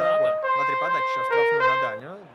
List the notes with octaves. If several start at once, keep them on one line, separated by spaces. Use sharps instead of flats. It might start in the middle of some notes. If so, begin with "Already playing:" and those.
Already playing: D#5
C5
C5
A#4
C5